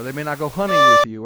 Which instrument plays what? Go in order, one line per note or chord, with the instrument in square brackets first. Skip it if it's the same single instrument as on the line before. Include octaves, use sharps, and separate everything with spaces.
[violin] D5